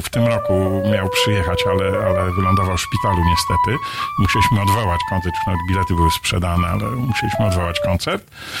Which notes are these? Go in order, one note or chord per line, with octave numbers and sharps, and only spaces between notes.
D5
D5
C#5
B4
B4
C#5
D5
C#6
D6
D6
C#6
D6
C#6
B5
A5
B5
C#6
B5
C#6
D6
C#6
B5
A5
A5
B5
D6
C#6
G#5
E5
D5